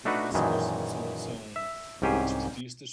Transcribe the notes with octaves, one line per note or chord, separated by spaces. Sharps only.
A3 D4 D#4 F#4 B4 F#5
F#2 A#2 D#3 E3 G#3
E5
C2 G#2 C#4 G4 C5 G#5